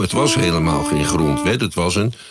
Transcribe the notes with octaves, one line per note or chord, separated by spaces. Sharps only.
E4
D4
D4